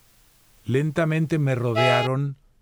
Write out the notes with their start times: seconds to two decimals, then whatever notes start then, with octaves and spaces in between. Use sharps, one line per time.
1.76 G#4 E5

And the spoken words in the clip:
Lentamente me rodearon